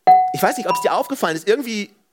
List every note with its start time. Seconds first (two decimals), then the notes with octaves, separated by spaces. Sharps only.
0.07 F#5
0.70 B5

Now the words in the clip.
ich weiß nicht, ob es dir aufgefallen ist, irgendwie